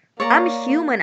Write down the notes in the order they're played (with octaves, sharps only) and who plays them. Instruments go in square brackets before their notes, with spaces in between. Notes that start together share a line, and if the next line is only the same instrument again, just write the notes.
[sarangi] A#3 [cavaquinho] C#5 D5 A#5